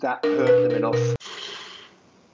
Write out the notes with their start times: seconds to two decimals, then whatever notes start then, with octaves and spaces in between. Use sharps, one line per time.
0.23 D4 A#4
0.40 B2
0.47 B4
0.58 D4
0.70 A#4
0.75 D4
0.92 B2 A#4